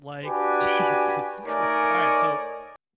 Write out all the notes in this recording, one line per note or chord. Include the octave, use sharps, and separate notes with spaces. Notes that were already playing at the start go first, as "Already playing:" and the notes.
D4 F#4 G4 B4 G#5
A3 D#4 A#4 C#5 D5 G#5